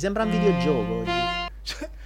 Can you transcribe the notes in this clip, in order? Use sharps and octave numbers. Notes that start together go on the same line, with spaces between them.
F3
F4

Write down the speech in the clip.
Sembra un videogioco oggi. Cioè,